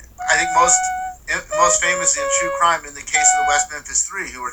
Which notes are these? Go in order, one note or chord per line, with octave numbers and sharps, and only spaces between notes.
F#5
D#5
C#5
C#5
F#5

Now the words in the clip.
I think most most famously in true crime in the case of the West Memphis Three, who were